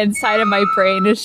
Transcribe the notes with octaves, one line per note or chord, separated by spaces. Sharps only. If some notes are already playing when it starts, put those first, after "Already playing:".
C#7
E6
F6
D#6
E6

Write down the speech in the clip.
inside of my brain is